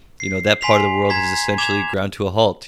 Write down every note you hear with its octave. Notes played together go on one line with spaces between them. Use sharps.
C7
G#5 C6 B6 C7 F7
A#5 G#6 B6
D6 G#6 E7 F7